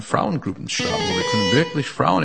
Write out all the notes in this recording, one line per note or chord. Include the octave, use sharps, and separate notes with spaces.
B3
A4
G#4
A#4
B4